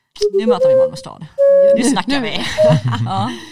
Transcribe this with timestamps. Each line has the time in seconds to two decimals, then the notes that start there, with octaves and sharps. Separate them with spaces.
0.21 G#4
0.33 G4
0.46 B4
0.60 C5
1.39 C#5
2.58 D#5